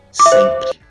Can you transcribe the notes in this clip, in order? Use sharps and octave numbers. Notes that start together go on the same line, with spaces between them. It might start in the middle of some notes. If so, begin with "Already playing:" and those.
D6
E5
C5